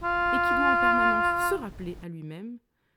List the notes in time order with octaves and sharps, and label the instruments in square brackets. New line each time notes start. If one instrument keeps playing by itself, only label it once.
[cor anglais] F4